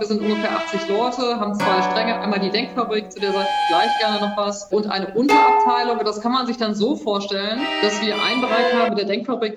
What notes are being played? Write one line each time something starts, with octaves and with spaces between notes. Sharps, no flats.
E4
F#3 B3 D4 E4
G5 G#5
G#4 A5
D#4 G4 E5
B5 D6
B3 E4 F4 C5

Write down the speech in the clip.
Wir sind ungefähr 80 Leute, haben zwei Stränge. Einmal die Denkfabrik, zu der sage ich gleich gerne noch was, und eine Unterabteilung. Das kann man sich dann so vorstellen, dass wir einen Bereich haben mit der Denkfabrik,